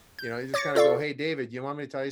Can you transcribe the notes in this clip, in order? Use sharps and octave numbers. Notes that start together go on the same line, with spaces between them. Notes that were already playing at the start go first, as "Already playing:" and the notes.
G6
C#5 D6 A6 A#6 C#7
F4 A4 D5 F5 C#6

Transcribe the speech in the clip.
you know you just kind of go, hey David, you want me to tell you